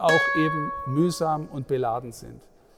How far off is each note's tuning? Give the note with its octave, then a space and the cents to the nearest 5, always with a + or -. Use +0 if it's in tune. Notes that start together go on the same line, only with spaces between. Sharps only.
C#5 +5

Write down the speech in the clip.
auch eben mühsam und beladen sind.